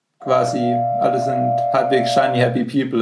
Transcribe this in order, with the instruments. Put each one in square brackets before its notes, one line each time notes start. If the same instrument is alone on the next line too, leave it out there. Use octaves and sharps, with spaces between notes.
[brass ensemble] D5 E5 F5